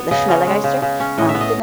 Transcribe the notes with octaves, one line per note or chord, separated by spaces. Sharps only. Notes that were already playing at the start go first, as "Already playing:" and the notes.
Already playing: F#3 B3
C#3 D#5
C#4
G#3
C#3
C#3
C#4
A2 D#5
E5
B3
D#5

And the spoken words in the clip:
the Schnellgeister. Um, did an